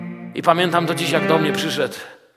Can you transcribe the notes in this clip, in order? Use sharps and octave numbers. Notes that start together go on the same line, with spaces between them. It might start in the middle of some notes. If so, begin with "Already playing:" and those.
Already playing: A#2 F3
C#3 E3
G3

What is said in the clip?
I pamiętam do dziś, jak do mnie przyszedł.